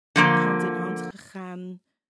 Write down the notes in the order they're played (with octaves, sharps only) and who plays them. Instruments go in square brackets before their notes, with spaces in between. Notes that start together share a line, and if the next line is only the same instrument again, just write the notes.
[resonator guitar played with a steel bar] D3 F3 A#3